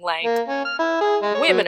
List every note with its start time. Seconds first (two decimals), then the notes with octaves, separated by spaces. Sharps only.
0.24 A#3
0.48 C#4
0.65 F6
0.79 E4
1.01 G#4
1.23 G#3
1.34 C#5
1.48 F#3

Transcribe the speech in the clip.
like women